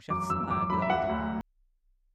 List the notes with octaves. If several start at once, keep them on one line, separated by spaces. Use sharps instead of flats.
F#2 D6
F#2 E6
F#2 D6
F#2 B5
E5
F#3 F#5
D2